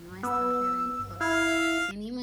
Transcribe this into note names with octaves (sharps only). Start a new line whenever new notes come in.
B3 E6
E4 F5 G#6
E5